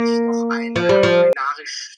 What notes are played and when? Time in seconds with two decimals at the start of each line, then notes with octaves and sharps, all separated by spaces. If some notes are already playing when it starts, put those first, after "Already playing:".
Already playing: A#3
0.76 F3
0.89 G3
1.03 F3